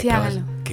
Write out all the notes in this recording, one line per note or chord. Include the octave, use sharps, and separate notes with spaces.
C3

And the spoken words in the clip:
acabas, que